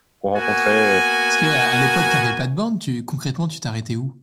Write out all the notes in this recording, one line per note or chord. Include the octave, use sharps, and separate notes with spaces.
A#3 B3 F#4 G#5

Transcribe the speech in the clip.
qu'on rencontrait. Euh, Parce que à l'époque, tu n'avais pas de bande. Tu concrètement, tu t'arrêtais où?